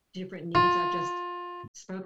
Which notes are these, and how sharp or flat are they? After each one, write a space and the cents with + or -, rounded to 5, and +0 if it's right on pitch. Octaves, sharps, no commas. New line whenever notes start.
F4 +20